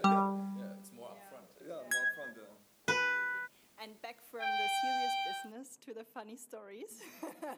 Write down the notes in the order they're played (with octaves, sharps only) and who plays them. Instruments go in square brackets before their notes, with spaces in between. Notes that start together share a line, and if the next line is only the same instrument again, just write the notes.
[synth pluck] G3
G#6
[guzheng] B4
[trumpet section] G5